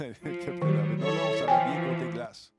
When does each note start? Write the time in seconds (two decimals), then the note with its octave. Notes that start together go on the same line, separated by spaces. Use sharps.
0.24 F3
0.62 D#3 F#3 G3
1.00 E4 A4 C#5
1.48 E3 F3 G5 G#5